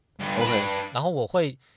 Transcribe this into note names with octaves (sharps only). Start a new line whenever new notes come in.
G2 D3
D4 B4